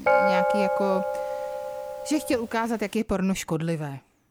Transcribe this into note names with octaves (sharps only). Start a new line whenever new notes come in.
C5 D5 G#5 F6 C#7